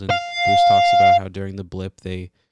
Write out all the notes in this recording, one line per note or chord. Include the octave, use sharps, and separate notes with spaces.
F5